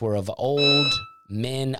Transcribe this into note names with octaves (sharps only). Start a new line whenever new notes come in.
E6